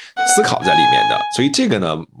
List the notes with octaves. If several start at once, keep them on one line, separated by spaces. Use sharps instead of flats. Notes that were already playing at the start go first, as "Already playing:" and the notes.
F#5
G#5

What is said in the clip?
思考在里面的，所以这个呢，